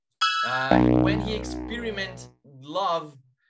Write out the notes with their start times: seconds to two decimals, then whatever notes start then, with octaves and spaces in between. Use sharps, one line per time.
0.21 E6 F#6 G#6
0.71 B1